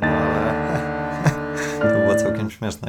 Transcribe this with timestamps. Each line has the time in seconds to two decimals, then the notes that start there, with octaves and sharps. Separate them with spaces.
0.02 D#2 D3 D#4 A6
1.81 A2 D5 F6